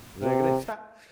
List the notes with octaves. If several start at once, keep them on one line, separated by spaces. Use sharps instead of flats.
C3